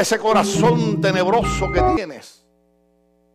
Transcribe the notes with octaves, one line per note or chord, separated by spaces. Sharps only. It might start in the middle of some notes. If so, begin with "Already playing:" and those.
G#3 G4
D3 E3 D#4
G3
A1 C#3 G4 D#6 C7
G#1 D#4 F#4 D#5 F#5 C#6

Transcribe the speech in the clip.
ese corazón tenebroso que tienes